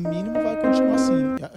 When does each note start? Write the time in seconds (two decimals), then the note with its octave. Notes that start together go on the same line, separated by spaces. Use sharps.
0.05 D#4
0.35 D#4
0.64 C4
0.93 C4